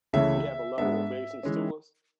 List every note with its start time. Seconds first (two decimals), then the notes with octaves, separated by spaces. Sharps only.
0.13 C#2 C#3 E3 A3 C#4 E5
0.78 G#2 G#3 B3 D4 E5
1.43 E3 G#3 C#4